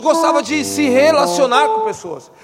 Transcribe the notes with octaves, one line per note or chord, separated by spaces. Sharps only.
E4
G2
F3
A4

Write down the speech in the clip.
gostava de se relacionar com pessoas.